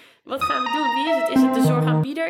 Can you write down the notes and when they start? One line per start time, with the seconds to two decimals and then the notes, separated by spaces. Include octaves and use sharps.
0.41 D#6
0.66 A#5
1.07 E5
1.36 C4
1.64 D#3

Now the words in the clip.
Wat gaan we doen? Wie is het? Is het de zorgaanbieder?